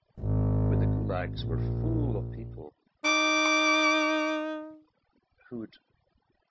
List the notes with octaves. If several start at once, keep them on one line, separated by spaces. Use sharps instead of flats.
G#1
A#1
D#4 D6